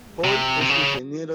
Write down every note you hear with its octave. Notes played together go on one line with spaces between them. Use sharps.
C3
C3
C#3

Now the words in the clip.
Paul es ingeniero